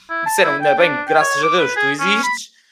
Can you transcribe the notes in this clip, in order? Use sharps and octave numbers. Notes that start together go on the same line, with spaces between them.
E4
A5
E4
G5
D4
G5
C#5
D6
B4
G#4
C#4
B5